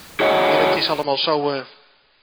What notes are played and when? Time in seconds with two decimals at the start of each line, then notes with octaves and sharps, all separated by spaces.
0.20 E4 F#4 G#4 C#5 D#5 F#5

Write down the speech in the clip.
heer, het is allemaal zo uh,